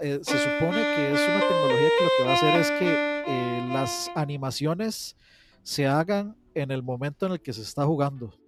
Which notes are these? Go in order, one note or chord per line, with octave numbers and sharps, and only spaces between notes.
D4
D4
D4
C5
A#4
C5
F4
D4
D4
F4
F4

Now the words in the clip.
eh, se supone que es una tecnología que lo que va a hacer es que eh, las animaciones se hagan en el momento en el que se está jugando. O